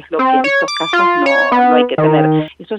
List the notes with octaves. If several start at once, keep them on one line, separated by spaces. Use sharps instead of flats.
C4
C#5
D6
F4
C#5
B3
D#3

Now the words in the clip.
es lo que en estos casos no, no hay que tener. Eso